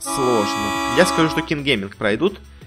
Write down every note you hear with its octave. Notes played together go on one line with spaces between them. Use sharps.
C#4 E4 D6